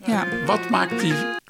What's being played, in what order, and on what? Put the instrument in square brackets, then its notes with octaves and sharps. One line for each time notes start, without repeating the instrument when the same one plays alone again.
[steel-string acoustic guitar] F3
[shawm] F4
[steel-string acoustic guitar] A#3
[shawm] F#4
[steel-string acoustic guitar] F3
[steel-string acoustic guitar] F3 [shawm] F#4
[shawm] G#4
[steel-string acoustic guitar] A#3 [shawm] F#4
[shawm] A#4
[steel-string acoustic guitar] F4 [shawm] G#4